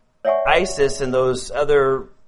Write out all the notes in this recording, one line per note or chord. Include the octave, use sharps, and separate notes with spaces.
C#5 D5 E5 F#5 G#5 C#6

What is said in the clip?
ISIS and those other